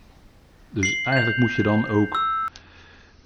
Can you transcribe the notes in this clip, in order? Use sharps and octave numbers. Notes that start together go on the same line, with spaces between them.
C7 F#7
G6 F7
E6